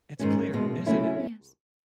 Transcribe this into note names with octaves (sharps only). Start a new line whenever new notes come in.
G#2 D#3 G#3 C#4
E2 B2 G#3
C#3 F#3 A3 C#4 E4